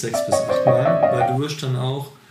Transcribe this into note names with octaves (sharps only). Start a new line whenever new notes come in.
D5 E5
C#5 D#5
C5 D5
C#5 D#5
D5 E5
D#5 F5
F5 G5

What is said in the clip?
sechs bis acht Mal, weil du wirst dann auch